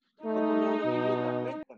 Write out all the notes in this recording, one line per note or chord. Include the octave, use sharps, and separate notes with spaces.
A3 D#4
B2